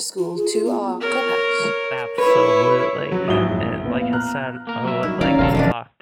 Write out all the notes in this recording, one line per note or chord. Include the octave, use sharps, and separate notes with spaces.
F4
G#4
F4
B3
A#4 C#5
E4 B4 C#5
F#3 F#4
A#1 G#2 F#3 E4 D#6 G7
F2
A#2 B3
F5
A#5 F6 F#6
A#3 A#4
F#3 E5
G3 D#4 E4
D#3 F#3 C#4 A#4 D5 F5
E1 E2 D3 A4 D#5 F5
F2 D#3 F3 D4